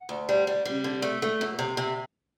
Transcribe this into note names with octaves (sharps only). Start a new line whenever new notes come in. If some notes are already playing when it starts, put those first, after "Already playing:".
Already playing: F#5
D2
G3
G3
G3
D3
A3
A3
F#2
C3
C3